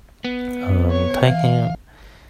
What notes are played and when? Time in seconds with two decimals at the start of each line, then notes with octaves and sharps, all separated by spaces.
0.24 B3
0.90 C#5
1.27 E3 F5